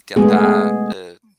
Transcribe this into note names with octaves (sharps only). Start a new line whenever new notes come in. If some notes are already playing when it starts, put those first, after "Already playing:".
G#3 A3 B3 G#4